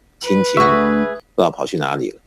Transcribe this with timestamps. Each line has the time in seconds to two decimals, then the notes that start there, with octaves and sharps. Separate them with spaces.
0.24 B4
0.57 D2 A3 F#4 G#4 E5 C#6